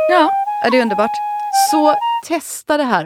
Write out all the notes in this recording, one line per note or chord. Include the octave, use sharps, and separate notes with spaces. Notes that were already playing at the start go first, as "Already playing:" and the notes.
Already playing: D#5
G5
G#5
C#6
A#5
G#5
G5
G#5
G#5
A#5